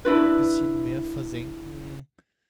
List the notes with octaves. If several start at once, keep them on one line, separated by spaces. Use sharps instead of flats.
D4 E4 F4 B4